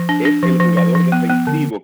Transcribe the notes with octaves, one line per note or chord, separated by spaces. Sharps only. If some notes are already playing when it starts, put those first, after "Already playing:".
Already playing: F3
D4
D4
F3
F3
F3
F3
B3
B3
D3